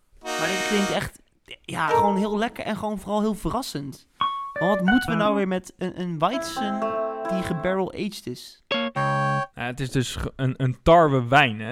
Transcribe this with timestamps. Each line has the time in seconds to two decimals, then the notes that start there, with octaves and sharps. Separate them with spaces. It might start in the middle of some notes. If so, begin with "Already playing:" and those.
0.24 A#3 D#4 F#4
1.88 D#4 A4 A#4
4.21 C#6
4.56 D5
4.88 F#5
5.08 E3
5.25 C#4
6.33 E4
6.56 C4
6.82 A3
7.25 E4
8.72 A#3 C#5
8.96 C#2 C#5 G5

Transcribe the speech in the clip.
Maar dit klinkt echt, ja, gewoon heel lekker en gewoon vooral heel verrassend. Want wat moeten we nou weer met een, een Weizen die gebarrel-aged is? Ja, het is dus een, een tarwe wijn, hè?